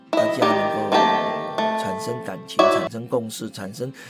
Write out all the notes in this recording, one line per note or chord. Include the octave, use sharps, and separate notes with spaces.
E4 D#5
D#3 G4 D5
D#3 A3 A#3 G4 A5
A3
E4 F#4 C#5 D5 E5